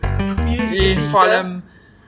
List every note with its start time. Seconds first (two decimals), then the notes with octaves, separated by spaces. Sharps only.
0.03 F#1
0.19 G3
0.38 D#2
0.59 A3
0.79 C2
0.96 D3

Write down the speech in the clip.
Community-Geschichte. vor allem,